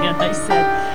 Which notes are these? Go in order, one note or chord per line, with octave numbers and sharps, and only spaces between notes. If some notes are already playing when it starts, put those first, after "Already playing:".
Already playing: F#2 D3 F#3 D4 D5
D#4 D#5
G4 G5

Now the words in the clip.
and I said,